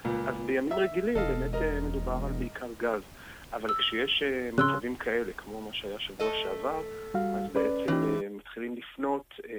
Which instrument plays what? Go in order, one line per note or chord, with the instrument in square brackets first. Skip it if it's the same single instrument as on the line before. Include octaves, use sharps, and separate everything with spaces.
[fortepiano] C#2 A#2
E5
[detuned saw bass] E1 [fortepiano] A4 D#5 F5
[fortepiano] A#4 D#5
[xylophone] E6
[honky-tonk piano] C#3 [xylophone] C6 E6 F#6
[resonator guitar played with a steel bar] A3 A4 D#5
[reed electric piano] G3 F#4 F5
C#4 B4 D5
[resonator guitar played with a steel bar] E3 [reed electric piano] C#4 D#4 G4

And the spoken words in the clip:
אז בימים רגילים באמת מדובר על בעיקר גז, אבל כשיש מצבים כאלה, כמו מה שהיה שבוע שעבר, אז בעצם מתחילים לפנות